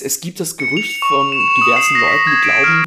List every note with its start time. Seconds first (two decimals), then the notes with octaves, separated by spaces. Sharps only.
0.60 C#7
0.77 F7
1.02 C#6
1.32 E7
1.48 E7
1.61 D#6
1.76 C7
1.95 A#6
2.07 B6
2.27 G#6
2.44 D7
2.64 F6